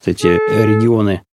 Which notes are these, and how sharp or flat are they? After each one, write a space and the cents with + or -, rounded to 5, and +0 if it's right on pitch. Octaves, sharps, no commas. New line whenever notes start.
A4 -25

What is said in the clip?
эти регионы